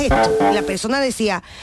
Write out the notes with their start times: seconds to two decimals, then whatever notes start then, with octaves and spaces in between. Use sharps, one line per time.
0.11 C3
0.16 A2
0.40 G2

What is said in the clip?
esto. Y la persona decía,